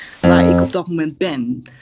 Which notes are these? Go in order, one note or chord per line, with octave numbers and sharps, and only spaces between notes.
F2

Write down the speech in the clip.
waar ik op dat moment ben.